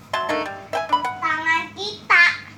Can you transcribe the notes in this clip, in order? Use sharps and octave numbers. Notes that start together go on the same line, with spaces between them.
F#3 E5 A5 C6
A3 A#3 D4 D#4
G3
E5 G5 G#5
D4 B5
F#5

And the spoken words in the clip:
Tangan kita